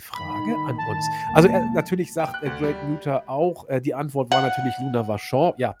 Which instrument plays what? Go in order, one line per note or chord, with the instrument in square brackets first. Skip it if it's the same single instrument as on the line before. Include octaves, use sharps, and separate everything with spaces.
[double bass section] G1 D#3 [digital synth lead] B5
[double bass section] A2 D#3 [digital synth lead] A5
[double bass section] F1 C#2 A#3
[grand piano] G5
F#6
D2
G3
[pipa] F#5